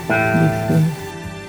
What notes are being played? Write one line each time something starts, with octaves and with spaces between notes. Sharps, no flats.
A2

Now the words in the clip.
dice,